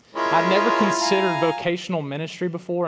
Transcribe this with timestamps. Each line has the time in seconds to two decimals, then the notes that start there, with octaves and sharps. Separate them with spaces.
0.15 G#3 C#4 E4 F4 A#4
1.01 F5 G#5 A#5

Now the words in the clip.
I'd never considered vocational ministry before.